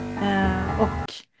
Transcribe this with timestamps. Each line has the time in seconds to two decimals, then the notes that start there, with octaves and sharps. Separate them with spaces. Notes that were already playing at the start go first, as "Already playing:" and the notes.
Already playing: G1
0.17 G2
0.42 E1
0.68 D2